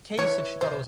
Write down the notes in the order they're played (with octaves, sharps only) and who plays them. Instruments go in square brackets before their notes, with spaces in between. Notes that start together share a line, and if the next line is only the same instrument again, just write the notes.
[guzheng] E3 [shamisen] C#5
[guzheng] C3 [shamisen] C5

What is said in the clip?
Katie said she thought it was